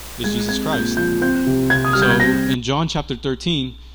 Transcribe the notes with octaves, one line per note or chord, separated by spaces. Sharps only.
G#3 G#6
C4 G#6
A#2 G6
F3 G6
C4 G6
C3
C3 G#6
D#6
G3 F6
G6
G#6
C4 A#6